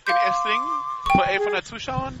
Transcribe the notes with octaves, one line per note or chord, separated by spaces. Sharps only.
F5 C6 D6 G6
G5 C#6
G#4